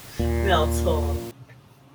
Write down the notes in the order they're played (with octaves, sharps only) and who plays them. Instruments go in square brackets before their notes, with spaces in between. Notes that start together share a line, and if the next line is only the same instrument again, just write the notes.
[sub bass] D#2 [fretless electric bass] A#2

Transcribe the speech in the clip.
没有错。